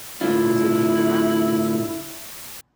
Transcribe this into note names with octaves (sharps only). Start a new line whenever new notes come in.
A2 D3 E4 F4